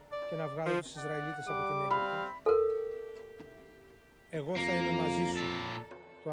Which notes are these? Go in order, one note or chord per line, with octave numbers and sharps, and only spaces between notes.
D5
F3
D5 F#5
G3 D6
C4 F5 B5
A4 A#4
F2 A#3
A#2 A4